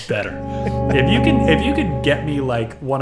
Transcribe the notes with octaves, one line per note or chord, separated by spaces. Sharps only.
D2 B2 G3 A3 C#4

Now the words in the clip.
better. If you can, if you could get me like one